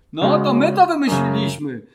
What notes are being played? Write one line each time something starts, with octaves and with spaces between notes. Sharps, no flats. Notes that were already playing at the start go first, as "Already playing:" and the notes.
C#3 G#3 F#4
F#2 C#3